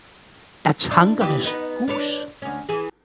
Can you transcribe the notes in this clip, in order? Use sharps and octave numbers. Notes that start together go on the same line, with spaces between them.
D4 E4
D#2 E3 G4
B3 D#4 B4
D4 B4 C#5
D2 C#4
E3 G#4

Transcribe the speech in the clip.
er tankernes hus.